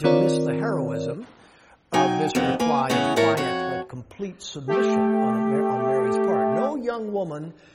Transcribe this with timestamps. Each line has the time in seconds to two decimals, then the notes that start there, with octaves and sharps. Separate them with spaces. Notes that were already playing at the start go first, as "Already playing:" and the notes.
0.04 D#3 C4 F4 A#4 C#5 D5
1.94 F#3 D#4 G5 G#5
2.35 F2 C3 D#3 B3
2.60 A#3 B4 G#5
2.89 A2 C#3 E3 B3 C#4
3.16 A2 D4 E4 A#4 C#5 A5
3.37 F2 F#4 C#5
4.67 A3 G4